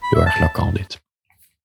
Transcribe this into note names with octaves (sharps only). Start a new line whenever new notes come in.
B5
E5
A5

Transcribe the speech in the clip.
Heel erg Lacan dit.